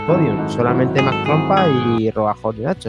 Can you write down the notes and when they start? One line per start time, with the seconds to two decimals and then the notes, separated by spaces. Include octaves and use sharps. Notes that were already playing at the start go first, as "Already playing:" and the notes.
Already playing: G#2 A4
0.08 D#3 F#3 C4 E4
0.39 G#2
0.68 D#3 F#3 C4 E4
0.98 G#2 G#4
1.12 A4
1.26 D#3 F#3 C4 E4 G#4
1.57 G#2 G#4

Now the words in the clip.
podium. Solamente Mac Trompa y Robajor y Nacho.